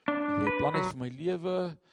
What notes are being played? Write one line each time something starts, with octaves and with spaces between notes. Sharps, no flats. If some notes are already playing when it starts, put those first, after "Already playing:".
D4
B4
F#3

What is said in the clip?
en jy plan het vir my lewe